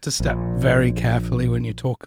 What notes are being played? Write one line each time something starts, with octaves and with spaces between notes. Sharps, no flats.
A#1 A#2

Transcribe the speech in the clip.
to step very carefully when you talk